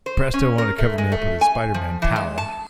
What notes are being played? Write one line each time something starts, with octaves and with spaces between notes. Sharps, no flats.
C5
C#4
A#4
A3
G#3
A3
G#5
F3
E3
G#3
A5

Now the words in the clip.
Presto wanted to cover me up with a Spider-Man towel.